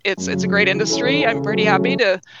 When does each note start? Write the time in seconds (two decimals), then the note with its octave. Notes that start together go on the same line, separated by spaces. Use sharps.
0.17 F#2
0.32 C#3 F#3
0.46 F#2
0.61 C#3 F#3
0.76 E3
0.90 C#4 E4 A4
1.05 E3
1.19 C#4 E4 A4
1.34 C#3
1.48 F#3 A3
1.63 C#3
1.78 F#3 A3